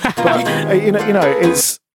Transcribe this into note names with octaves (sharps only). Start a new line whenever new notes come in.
B2 A#3 F4 A#5
D#3 G#3 C4 G4 G#5 B5
F4 A4 C5 D5 F5 F#5
A#3 G#4 A4 B4
E2 B3 C#4 G#4 B4 C5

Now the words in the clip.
but uh, you know, you know, it's